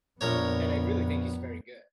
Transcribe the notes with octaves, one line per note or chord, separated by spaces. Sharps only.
A#1 F2 B3 A#4 C#5